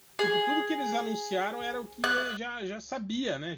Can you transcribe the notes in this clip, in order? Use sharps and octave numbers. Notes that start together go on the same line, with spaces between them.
G#4
F#6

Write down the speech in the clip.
Tipo, tudo que eles anunciaram era o que já, já sabia, né?